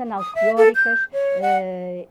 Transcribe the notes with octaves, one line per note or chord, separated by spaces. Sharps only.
D#6
E5
A4
G6
C#5
F#5